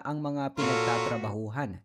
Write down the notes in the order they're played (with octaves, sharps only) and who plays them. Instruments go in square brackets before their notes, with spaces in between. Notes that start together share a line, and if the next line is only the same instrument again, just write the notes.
[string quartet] A#2 F#4 [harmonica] F4 A#4 C#5 [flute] A4